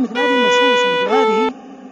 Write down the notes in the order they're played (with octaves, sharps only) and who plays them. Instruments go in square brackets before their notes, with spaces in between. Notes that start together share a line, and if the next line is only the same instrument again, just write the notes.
[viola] B4
A4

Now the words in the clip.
مثل هذه النصوص ومثل هذه